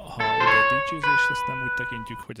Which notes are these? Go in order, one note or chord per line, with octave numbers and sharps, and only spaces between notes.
A4
C5
C#5
B4